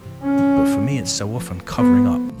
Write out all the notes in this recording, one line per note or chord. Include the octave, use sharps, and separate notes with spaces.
C#4
B3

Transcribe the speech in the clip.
But for me, it's so often covering up